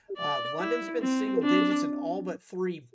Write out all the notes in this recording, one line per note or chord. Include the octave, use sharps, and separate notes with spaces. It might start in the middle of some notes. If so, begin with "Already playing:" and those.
D5
E4
C4
D4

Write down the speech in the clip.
Uh, London's been single digits in all but three.